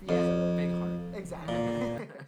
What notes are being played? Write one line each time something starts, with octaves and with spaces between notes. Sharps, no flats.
F2
A#2